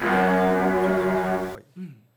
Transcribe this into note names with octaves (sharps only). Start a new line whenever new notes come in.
C#2 F#2